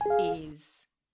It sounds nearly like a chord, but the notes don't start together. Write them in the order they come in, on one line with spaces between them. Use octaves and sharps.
G#5 G#4 F5